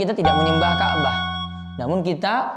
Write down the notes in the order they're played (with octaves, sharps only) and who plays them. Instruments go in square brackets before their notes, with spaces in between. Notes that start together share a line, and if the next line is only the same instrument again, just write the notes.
[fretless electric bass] F2 [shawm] F#5 [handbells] G5 [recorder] C#6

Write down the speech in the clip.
kita tidak menyembah Ka'bah. Namun kita